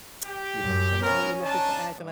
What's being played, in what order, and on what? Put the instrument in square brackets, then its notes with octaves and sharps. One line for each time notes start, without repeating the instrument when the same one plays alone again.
[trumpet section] G4
[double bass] F#2
[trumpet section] B3 A#4 [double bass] C#4
[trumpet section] D4 D#4 A5